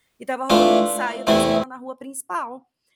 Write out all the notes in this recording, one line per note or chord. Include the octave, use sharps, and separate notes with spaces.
E3 A3 D4 F4
E2 C3 E3 A3 E4